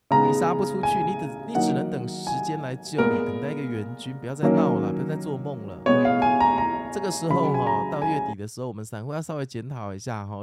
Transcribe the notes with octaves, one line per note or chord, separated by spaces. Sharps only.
C#3 G#3 B3 D#4 A#5
G#5
D#3 F#3 A#3 D#4 F#5
G#5
A#2 G#3 B3 A#4
D#3 F#3 A#3 C#4
B2 G#3 B3 C#5
F5
G#5
A#5
A#5
C#3 F#3 C#4 B5
G#5
A#5
G#5